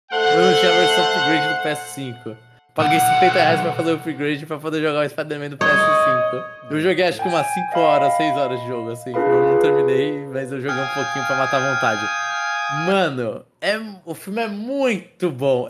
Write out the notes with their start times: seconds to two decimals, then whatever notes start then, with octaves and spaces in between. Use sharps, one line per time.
0.12 A3 A4 C5 F#5
2.79 B1 F#5
5.61 C#5 D#5
7.19 G5 G#5
7.72 D#5 F5 B5
9.14 D4 F4 G#4 B4 F5 B5
10.68 F5 G5 G#5 D#6